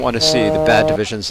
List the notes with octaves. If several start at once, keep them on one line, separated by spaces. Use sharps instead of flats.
D#3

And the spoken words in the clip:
want to see the bad divisions